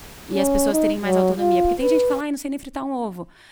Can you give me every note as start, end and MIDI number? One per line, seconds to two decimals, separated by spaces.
0.33 0.68 61
0.72 0.92 63
1.04 1.31 54
1.38 1.73 65
1.79 2.17 71